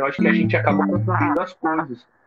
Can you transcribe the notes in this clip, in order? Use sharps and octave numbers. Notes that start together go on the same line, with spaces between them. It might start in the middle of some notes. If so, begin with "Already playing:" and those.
F#3 A3 E4
A2
G3 D4
A2
D4